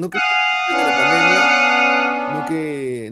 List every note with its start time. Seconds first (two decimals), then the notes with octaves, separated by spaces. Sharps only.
0.14 F5 F#5 G#5 D#6
0.71 B3 C#4 D4